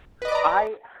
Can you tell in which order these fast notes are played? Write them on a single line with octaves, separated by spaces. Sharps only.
B4 D#5 D6 D5 A#5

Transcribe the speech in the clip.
I